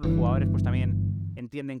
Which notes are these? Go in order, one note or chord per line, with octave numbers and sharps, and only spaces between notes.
G1 E3